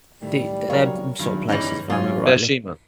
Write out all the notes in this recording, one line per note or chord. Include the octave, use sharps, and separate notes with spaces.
A2 D#3 G3 A3
C#3 F#3 D#4 A#4 C#5 F5
E2 G2 D#3 F#3
G2 E3 G3 B3 C#4 D#4
C2 F#2 F#3 A3 B3 F4 G#5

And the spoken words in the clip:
The, they're sort of places, if I remember right. Beersheba.